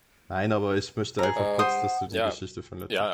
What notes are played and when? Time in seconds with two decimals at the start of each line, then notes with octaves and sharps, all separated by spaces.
1.19 G#4 A#5
1.59 C5 F#5 D#6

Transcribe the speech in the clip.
Nein, aber ich möchte einfach ähm, kurz, dass du die ja, Geschichte von Latifi Ja,